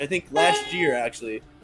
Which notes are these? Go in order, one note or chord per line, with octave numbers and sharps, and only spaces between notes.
G#4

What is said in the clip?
I think last year actually